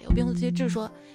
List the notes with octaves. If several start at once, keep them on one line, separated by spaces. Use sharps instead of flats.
F3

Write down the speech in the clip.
有病的这些志说，